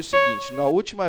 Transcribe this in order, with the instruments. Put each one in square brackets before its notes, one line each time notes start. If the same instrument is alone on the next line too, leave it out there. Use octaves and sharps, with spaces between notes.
[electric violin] C#5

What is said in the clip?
o seguinte: na última